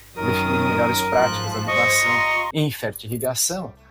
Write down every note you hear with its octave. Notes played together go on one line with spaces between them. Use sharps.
F#2 D#3 A#4 D#6
G#2 F3 F#6
G2 C5 D#5 C#6
F4 A#5 C6